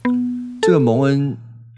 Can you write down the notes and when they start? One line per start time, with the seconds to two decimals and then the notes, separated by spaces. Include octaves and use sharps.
0.05 B3
0.63 A4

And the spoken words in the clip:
这个蒙恩